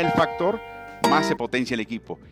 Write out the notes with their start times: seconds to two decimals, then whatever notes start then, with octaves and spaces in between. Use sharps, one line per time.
0.03 A#4 F5 G5
1.04 G3 E4 A#4 A#5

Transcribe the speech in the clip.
el factor, más se potencia el equipo.